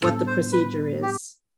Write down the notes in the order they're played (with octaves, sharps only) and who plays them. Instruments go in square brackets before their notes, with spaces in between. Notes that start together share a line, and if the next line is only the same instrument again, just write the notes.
[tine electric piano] A2 G3 B3 D4 [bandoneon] A4
[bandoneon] C5
B4
G4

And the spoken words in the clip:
what the procedure is